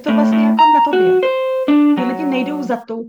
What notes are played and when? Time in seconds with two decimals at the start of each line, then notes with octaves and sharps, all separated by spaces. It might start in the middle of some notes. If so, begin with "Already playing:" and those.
0.08 A2
0.32 A2
0.59 A#5
0.93 F#4
1.23 C5
1.68 D4
1.97 F#3